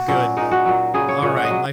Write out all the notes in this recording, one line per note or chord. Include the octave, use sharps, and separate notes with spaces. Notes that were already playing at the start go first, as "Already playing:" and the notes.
Already playing: F#4
A#2 F#3 C#4
A#2 G#3 D#4
F#4
A#2 F#3
C#3 F#3 G#4
C#5
A#2 G#3 C#5
F#5
D#5
F#3